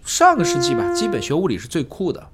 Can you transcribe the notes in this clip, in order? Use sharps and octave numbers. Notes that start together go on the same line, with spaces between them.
F4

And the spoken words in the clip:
上个世纪吧，基本学物理是最酷的。